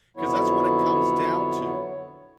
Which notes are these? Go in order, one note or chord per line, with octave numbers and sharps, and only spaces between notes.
F2 D3 F#3 B3 E4 C#5